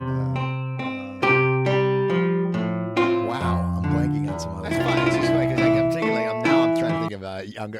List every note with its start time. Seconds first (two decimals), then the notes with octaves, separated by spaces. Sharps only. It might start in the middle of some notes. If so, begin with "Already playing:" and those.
Already playing: E2 C3
0.36 C4
0.79 C4
1.22 C3 G4
1.66 G3
2.10 F3
2.54 A2
2.97 C4 F4
3.41 F2
3.84 D3
4.28 E2
4.71 C2 E4
4.80 F4
4.88 E4
4.97 F4
5.06 E4
5.14 C2 F4
5.23 E4
5.58 E3 E4
6.02 A3
6.45 E3 E4
6.89 E3